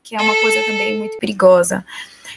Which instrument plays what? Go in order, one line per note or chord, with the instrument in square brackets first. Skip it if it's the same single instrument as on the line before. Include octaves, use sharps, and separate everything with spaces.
[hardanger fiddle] A4